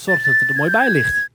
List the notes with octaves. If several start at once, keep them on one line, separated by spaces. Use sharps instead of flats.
A6
A6
G#6
G6
G#6